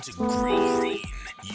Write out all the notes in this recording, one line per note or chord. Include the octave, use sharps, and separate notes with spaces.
A3 B3
E4 G4 G#4